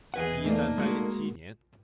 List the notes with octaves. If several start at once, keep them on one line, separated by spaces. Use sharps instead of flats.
E2 G#4 B4 D#5 F#5 G#5
A3 A#3 D4 D#4
G#3 F#4 A#4